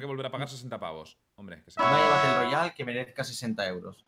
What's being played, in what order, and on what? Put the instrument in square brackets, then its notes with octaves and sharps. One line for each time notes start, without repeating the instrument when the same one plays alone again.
[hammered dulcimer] E4 C#6 [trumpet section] C#5 E5 F#5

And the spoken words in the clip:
que volver a pagar 60 pavos. Hombre, que se No coman hay Battle mierda. Royale que merezca 60 euros.